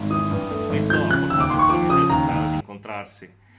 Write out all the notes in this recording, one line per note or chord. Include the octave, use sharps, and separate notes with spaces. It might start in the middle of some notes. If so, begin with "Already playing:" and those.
Already playing: G#1
E3 D#6
G2
A3
G#1
F3 G6
C#3 F#6
D#2 E6
D6
D#2 C6
C#6
F3 D6
C#3 D#6
D#2 A#5
D#2